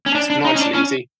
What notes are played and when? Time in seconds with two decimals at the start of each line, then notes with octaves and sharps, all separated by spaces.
0.06 C#4
0.15 D4
0.30 D4
0.45 D#4
0.55 C#4
0.60 D4
0.74 C#4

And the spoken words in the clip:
it's nice and easy.